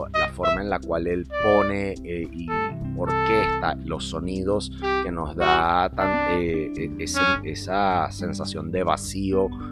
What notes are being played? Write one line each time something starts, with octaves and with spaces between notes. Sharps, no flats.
D#5
E5
D5
A4
A4
G4
F#4
D4
C#4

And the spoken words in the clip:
forma en la cual él pone y orquesta los sonidos que nos da tan, e, esa sensación de vacío